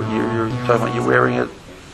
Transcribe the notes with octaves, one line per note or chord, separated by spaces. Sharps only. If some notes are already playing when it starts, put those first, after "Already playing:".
Already playing: A2
B2